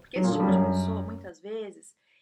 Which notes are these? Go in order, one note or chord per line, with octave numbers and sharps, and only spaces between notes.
F#3
A#2
D3
G3
F#2